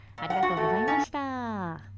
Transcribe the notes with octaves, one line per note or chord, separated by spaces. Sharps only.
A#2
F#5
F#4
A3
C#4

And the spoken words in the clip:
ありがとうございました。